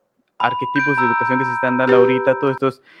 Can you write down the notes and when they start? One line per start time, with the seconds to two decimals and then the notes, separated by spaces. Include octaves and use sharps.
0.40 B5
0.76 G6 D7
0.98 A#5 E6
1.88 G4 B4